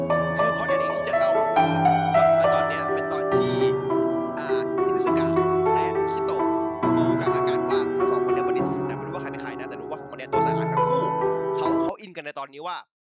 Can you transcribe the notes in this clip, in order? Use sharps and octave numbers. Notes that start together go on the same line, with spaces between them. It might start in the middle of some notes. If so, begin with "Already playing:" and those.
Already playing: E2 C#3 E3 C#5
D5
D5
C#5
D5
E5
A4
G2 E3 G5
F#5
E5
D5
G4
C#2 B2 F#3 G4
G4
E4
G4
F#4
F#2 E3 E4
F#4
A4
G4
E4
C#2 B2 F#3 E4
F#4
G4
F#4
F#4
D2 C#3 F#3
C#2 C#3 E3 A4
B4
G4
E4